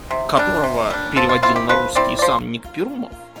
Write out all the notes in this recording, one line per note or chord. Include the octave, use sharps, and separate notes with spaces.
C3
G3 D4
C3
G3 D4
F3 A4
F4
C4 E4 F4
G4
F3 B4
C4 E4 D5
D5
F3 C5